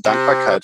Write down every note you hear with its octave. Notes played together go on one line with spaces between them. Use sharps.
C3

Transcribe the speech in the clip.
Dankbarkeit